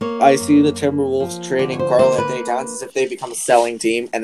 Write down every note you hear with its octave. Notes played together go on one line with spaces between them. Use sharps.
A#3 C#5
F#2
A#3
F3
D3 D5
C#5
C5
A#3 C5
B4